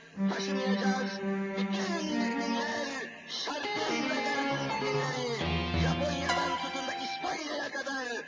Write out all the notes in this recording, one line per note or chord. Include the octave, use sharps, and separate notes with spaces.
G3
G3
A#3
G#4
D#4
A#3
C4
G#4
C#4
C#2
A5
G#4
C#3
E2 F3 F4
E2
F5 B5
G5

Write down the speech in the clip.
taşımayacağız. Bütün müminler, şarkın ve garbın müminleri, Japonya'dan tutun da İspanya'ya kadar